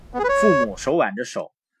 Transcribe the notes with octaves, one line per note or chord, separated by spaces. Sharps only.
B3
G#4
B4
C#5